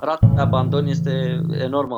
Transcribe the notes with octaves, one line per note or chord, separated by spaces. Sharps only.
A2 C#3 E3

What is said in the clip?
Rata de abandon este enormă